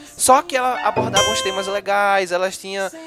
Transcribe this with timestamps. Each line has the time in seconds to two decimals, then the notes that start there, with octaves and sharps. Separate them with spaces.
0.75 F#5 A5 A#5
0.96 G2 B2 D#7
1.17 C5